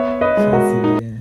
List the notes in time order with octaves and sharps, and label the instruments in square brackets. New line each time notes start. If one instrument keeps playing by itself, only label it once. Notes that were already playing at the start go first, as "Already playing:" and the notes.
Already playing: [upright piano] B3 [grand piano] C#5 E5
[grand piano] B4 D#5
[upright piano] G#3
[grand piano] F#4 A#4
[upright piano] D#4